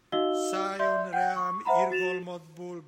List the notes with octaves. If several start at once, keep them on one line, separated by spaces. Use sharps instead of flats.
D#4 F#4 D#5 F5 E6 G7
D5 E5 C6 G6
F#5 G5 G6
C#6
C5 E5 F#5 A#5 B5
F#4 A6 E7 F7